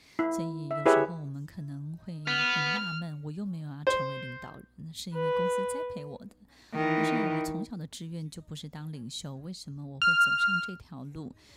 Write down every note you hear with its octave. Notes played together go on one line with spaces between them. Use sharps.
E4
E5
E4 G4 G#4 B4 C#5 E5
B3 F6
C5
B4
D#3 E3
F6